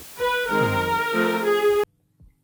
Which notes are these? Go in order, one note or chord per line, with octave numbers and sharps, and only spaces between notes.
B4
D#3 G#3 C4 A#4
F3 A3 C4
G#4